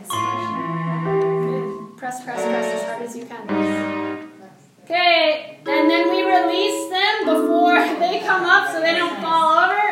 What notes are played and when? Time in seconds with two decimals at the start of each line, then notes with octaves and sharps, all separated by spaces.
0.10 A2 F4 C6 C#6
0.53 E3
1.05 G4
2.35 F#3 A3 A#3 A#4 D5
3.49 G#2 G3 D#4
5.66 E4 G#4 C#5 B5
7.23 C4 D4 D#4 F4 A4